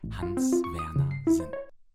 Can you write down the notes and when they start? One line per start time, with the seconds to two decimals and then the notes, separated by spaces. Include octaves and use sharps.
0.03 A1
0.23 F4
0.37 C4
0.53 F4
0.64 C#6
0.79 D#6
0.96 C#3
1.11 C7
1.27 E4
1.40 C5
1.53 C#5